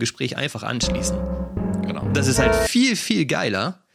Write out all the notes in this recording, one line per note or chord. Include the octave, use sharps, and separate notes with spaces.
C2 F3 F#3
F#2 F#3 G#3
G2 G#3 A#3
A#1 E2 A3 B3 A#4